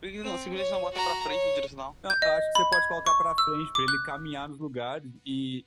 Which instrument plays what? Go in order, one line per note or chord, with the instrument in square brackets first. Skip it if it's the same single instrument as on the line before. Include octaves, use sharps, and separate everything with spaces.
[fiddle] C4
C#5
F#4 A#5
C#5
[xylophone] G6
D#5
B5
G#6
C#6
E6
D6
F#6